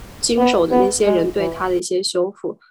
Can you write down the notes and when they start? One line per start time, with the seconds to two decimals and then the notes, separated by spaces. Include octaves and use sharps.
0.37 B3
0.71 B3
1.04 G#3
1.39 E3